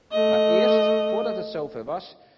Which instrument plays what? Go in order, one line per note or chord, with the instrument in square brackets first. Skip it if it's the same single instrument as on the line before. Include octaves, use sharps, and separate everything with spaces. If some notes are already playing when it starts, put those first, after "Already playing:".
[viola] A3 D#5